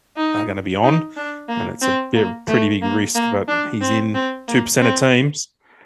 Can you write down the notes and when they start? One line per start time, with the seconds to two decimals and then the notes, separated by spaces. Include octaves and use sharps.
0.16 D#4
0.83 D#4
1.16 D4
1.49 A#3
1.82 C4
2.15 A#3
2.48 A3
2.82 A#3
3.15 A#3
3.48 D4
3.81 C4
4.14 C4
4.48 A#3
4.81 C4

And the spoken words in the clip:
are going to be on. And it's a bit, pretty big risk, but he's in 2% of teams